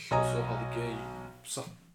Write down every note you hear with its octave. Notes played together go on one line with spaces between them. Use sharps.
B1 C#5 D#5 G#5 A#5 D#6